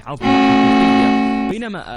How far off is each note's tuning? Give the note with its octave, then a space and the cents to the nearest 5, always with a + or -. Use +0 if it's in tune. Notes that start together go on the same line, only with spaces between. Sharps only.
A3 +0 C#4 -35 F#4 +0